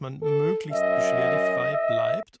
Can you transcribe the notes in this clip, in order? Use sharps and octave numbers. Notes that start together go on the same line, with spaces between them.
A4
F#2 D#5 E5
E5